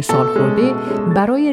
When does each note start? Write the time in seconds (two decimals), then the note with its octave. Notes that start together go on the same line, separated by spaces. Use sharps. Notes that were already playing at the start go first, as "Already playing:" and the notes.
0.09 B2 A4 A5
0.36 G#3 C#4
0.61 B2
0.87 G#3 C#4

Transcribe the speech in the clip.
سالخورده برای